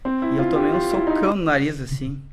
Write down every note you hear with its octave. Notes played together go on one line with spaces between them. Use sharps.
C4
E4
F4
G4
F4
E4
D#4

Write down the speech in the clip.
e eu tomei um socão no nariz, assim.